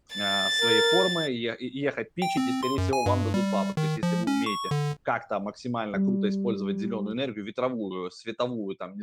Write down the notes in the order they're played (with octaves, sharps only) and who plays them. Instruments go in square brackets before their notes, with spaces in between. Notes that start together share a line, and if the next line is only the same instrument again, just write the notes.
[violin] A6
[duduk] A#4
[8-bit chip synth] G5
C4
C6
F#2
G#5
G2
G3
D#3
F3
C#4
C#6
D3
[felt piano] G3